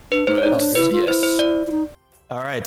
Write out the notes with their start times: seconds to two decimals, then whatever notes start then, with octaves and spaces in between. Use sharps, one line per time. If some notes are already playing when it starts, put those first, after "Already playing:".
0.12 D4 B4
0.27 D#4 C5
0.38 C#5
0.43 D#4 D5
0.55 C#4
0.59 D4
0.75 E4 B4
0.92 F4
1.08 E4 C5
1.23 C5
1.39 D5
1.67 E4
1.71 D#4